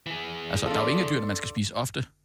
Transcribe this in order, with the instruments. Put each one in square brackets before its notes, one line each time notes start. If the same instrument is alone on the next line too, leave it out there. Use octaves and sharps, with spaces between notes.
[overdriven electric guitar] E3 G#4
[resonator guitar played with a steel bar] D4 F4 [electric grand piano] A4